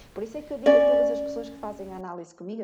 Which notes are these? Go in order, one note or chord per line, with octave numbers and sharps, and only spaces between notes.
C#4 D5